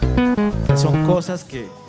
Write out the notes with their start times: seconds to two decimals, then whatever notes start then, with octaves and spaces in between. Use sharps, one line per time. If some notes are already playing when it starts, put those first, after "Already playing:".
0.02 B1
0.17 B3
0.37 G#3
0.53 A1
0.69 C#3
0.94 D#3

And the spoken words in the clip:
O sea, son cosas que,